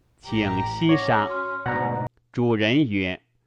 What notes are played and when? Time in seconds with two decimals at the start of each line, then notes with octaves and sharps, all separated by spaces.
0.25 A1 G4 A#5
0.89 C#4 C#5 F#5 D6 A#6
1.28 F#4 C6 F6
1.66 D2 G#2 B2 D5 F#5 A#5